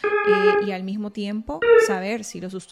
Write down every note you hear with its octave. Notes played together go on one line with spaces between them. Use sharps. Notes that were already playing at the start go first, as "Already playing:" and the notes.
G#4
A#4
A4